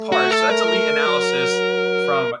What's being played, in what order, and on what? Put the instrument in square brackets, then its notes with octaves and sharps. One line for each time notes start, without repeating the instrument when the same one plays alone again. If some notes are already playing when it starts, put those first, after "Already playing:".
Already playing: [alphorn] A3
[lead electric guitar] F#4
A4
A#4
[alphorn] F#3